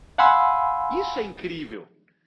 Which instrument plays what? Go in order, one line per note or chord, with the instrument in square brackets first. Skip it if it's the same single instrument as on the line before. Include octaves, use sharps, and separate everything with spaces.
[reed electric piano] F5 F#5 G#5 B5 C6 E6